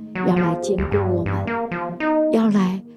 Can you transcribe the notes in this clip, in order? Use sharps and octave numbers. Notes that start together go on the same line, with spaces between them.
F#3
F3
D2
G2
G2
A#3
F3
D#4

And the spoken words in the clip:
要来坚固我们，要来。